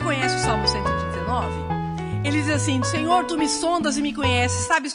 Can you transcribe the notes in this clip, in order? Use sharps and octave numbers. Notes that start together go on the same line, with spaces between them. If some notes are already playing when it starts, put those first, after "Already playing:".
B2 D4 D5
F#4 F#5
C#2 A4 A5
B4 B5
E2 C#5 C#6
B4 B5
E2
A4 A5
E3 G#4 G#5
F#4 F#5
G#2
B4 B5
G#2 B4 B5
C#5 C#6
B3
B4 B5
D4 A4 A5
A3
F#2 B4 B5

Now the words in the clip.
conhece o Salmo 139, ele diz assim: Senhor, tu me sondas e me conheces, sabes